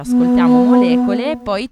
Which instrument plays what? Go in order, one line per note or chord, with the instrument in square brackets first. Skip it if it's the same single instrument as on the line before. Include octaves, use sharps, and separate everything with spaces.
[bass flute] B3